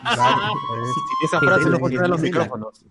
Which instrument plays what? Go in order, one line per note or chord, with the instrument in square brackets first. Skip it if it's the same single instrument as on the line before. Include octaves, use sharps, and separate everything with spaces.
[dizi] B5
C6
C#6
C#6
C6
F6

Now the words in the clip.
Sí, esa frase no funciona en los micrófonos.